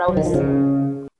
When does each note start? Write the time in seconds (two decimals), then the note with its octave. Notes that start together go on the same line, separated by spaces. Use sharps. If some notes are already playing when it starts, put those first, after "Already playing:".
0.08 F#3
0.17 D#3
0.25 F3
0.34 C#3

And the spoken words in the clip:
I was.